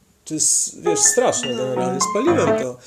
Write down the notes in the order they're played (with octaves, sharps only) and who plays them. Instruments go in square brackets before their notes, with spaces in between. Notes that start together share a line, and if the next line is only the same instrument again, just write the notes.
[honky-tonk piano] G#4
A6
F7
F#3
C6
G#1
A3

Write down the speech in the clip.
To jest, wiesz, straszne No, generalnie. no. Spaliłem to.